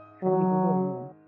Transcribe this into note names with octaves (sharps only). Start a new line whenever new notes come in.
F#3